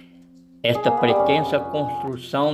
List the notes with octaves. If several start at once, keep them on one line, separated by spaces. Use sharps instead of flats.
G#4
A#3
B3
G3
C#4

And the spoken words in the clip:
Esta pretensa construção